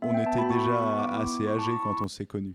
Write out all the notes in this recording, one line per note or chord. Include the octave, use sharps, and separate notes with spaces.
B3 E5
B3 G5
A5
F#4 B5
B3 C#6
B3
B3
E4 D6
E4
E4
E4 C#6
A5
E4 B5
E4 C#6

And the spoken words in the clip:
On était déjà assez âgés quand on s'est connus.